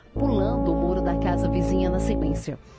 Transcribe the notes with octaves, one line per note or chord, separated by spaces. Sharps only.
A1 C#4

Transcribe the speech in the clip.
pulando o muro da casa vizinha na sequência.